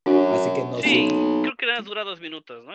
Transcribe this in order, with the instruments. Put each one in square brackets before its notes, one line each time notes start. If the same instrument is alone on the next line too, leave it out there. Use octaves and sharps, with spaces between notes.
[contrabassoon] F#2 [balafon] D4 F#4
[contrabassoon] B1 [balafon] A#3 C#4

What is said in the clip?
Así que no Sí, creo que dura dos minutos, ¿no?